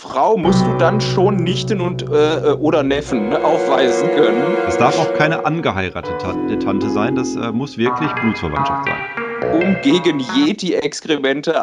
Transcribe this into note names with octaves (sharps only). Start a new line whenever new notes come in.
B1 C3 G5 D6
E3 F#3 A#3 B3 F4
D3 B4 B5
F1
G#4
B2
G3
G#4
C#3
G4
A#3
B1
C5
C#3
F#3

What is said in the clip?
Frau musst du dann schon Nichten und äh, oder Neffen ne, aufweisen können, Das darf auch keine angeheiratete Ta- Tante sein, das äh, muss wirklich Blutsverwandtschaft sein. um gegen Yeti-Exkremente